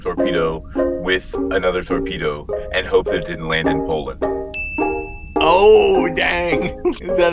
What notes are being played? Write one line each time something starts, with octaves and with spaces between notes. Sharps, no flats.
C#4 F4 C5 D#5
C#4 F4 C5 D#5
C#4 G4 A#4
C#4 G4 A#4
G#4 C5 D#5
G#4 C5 D#5
C#4 G4 A#4 D#5 G#5
C#4 G4 A#4 D#5 G#5
D#4 G4 A#4 F5 G#5
D#4 G4 A#4 F5 G#5
C4 D#4 G#4 C5 G5
C4 D#4 G#4 C5 G5
G4 A#4 C#5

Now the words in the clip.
torpedo with another torpedo and hope that it didn't land in Poland. Oh dang! Is that